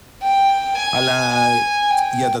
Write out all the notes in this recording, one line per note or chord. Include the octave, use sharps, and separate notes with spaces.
G5
G#5
G#5
G5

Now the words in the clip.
Αλλά για τα